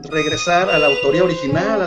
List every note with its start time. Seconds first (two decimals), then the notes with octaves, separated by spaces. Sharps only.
0.13 D#6
0.65 B4 F7
1.09 C5
1.49 C#4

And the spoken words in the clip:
regresar a la autoría original, a